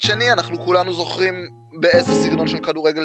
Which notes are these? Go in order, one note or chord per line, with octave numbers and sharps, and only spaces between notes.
A#2
D3 A#3 C4 F#4
E2 D#3 A3 C4 C#4 G#4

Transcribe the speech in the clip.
שני, אנחנו כולנו זוכרים באיזה סגנון של כדורגל